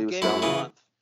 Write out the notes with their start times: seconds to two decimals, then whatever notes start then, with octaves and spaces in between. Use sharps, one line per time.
0.22 F#2 E4
0.42 C#3 E3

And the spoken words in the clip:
Game of the month.